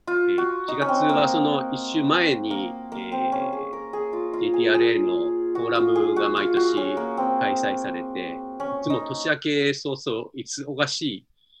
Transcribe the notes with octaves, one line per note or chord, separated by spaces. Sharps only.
F4
F#4
D#4
C#4
C4
A#3
A#3
A#3
C4
C#4
G#4
A#4
G#4
F4
F4
G#4
G#4
F#4
F4
G#4
F#4
F4
F#4
C#4
A#3
C4
C#4
D#4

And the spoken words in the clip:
え1月はその1週前に、えー、JTRA のフォーラムが毎年開催されて、いつも年明け早々、忙しい、